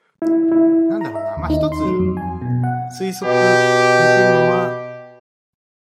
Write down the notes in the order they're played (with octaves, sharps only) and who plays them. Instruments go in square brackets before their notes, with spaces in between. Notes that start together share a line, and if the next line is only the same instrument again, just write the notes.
[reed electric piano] E4
E4
[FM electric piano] A#5
E5
D#2
D#4
C6
F#3
F2
G#5
B2
F#5
[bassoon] B2 [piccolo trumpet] G4